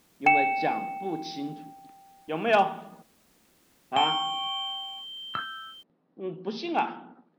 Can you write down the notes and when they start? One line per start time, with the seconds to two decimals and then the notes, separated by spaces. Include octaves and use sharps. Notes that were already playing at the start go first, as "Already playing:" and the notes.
0.26 G5 C#7 E7
3.96 G5 C#6 G7
5.35 E6 G6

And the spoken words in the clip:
因为讲不清楚，有没有？啊？嗯，不信啊？